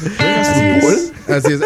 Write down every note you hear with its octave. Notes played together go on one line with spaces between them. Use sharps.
D4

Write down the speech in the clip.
¿Juegas Así fútbol? es. Así es.